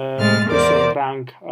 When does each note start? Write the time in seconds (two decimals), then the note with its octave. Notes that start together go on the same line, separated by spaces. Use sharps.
0.18 A2 G#3 F6 A6
0.51 E2 A#4 C5 D5 D6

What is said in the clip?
köszönt ránk